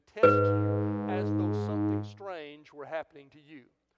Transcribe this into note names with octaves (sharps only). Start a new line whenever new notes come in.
G#2 B4